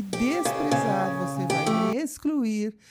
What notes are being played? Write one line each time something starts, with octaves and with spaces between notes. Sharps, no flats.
G4
C#3
C#3
G4
A3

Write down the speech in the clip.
desprezar, você vai me excluir